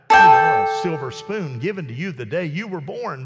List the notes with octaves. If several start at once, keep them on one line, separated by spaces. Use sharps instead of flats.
A4 D5 G5